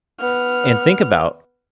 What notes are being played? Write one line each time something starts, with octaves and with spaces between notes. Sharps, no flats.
B3 F6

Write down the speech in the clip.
And think about